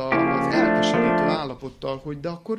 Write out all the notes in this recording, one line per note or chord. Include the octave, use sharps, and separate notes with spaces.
C#3 F3 A#3 C#4 E4 G4
F3 A3 D4 E4
F3 A3 A#3 D4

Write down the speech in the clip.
a, az elkeserítő állapottal, hogy de akkor